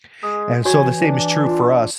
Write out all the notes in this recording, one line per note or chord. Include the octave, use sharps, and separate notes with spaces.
G#3 D#6
E3 F#4 C#5 G#5 C#6
D4
F4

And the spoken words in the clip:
And so the same is true for us